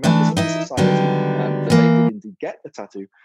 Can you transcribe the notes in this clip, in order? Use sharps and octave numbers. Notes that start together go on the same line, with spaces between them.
E3 A3 D4 A4
D#4 E4 E5
D3 D#3 F#3 G3 B3
E3 A#3